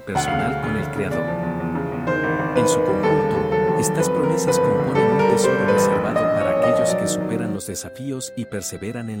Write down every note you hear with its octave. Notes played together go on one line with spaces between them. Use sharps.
D2 F#5
F5
C#3
F5
C#3
D2
D2
C#3
E2 D5
F3
E2
E2
C#3
E2
D#3 C5
G#1
G#1
D#3 B4
D#3
G3
D#2 A4
C#3
D#2
F#3 A4
D#2
F#3
F2 B4
F2
A#4
F3
G1 B4
D3
G1
G3 A4
G3
A#4
G3
G3 C5
G2
B4
A1
A#1
A#1
D#5
A#1
F3 C#5
A#2
D#5
F3
F#3 D5
D#3
F#3